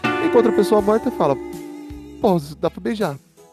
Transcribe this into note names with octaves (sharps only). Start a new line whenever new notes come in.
D4 F4 F#4